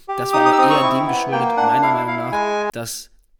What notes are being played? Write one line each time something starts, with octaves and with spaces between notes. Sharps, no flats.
G4
D#4 D#6
D#6
E6
C4 D#6
C#6
E4
B3
A#3 G5
D4 F#5
E4 F5
E4 F5
G#3 G#5